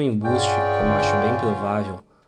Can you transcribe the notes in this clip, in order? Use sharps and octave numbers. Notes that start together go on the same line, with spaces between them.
G2 C#4 F4 G#4 D5 F#5 G5